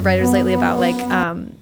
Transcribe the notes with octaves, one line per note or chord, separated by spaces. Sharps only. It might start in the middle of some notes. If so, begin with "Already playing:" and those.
Already playing: F#2
B3
B3
B3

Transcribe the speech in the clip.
writers lately about like um,